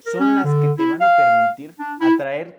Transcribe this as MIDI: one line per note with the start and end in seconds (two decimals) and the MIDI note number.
0.06 0.16 70
0.20 0.40 61
0.44 0.71 50
0.78 0.93 64
1.01 1.49 77
1.79 1.94 62
2.00 2.14 64